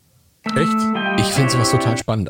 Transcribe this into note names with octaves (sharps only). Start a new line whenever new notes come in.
A3 E6
G3 F4 D#5 G5
C4 D4 E4 G4 C#5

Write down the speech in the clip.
Echt? Ich finde sowas total spannend.